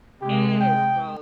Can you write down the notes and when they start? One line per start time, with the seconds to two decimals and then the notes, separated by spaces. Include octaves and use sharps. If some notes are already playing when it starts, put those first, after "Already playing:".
0.21 C3 G#3 G4
0.61 G5